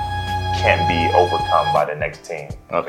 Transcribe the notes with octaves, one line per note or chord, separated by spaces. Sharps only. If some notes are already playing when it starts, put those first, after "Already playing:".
Already playing: F#2 G#5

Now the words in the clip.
can't be overcome by the next team Okay.